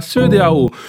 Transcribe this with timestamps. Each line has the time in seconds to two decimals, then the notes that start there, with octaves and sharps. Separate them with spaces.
0.17 E2 C#3 F3 B4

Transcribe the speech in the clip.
CDAO.